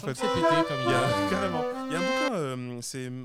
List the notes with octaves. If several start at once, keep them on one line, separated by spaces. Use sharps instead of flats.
C4 B4
E4
D5
F4
D4
C4
B3
C4
C5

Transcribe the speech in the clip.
fait. c'est pété comme Il idée. y a carrément. Il y a un bouquin, euh, c'est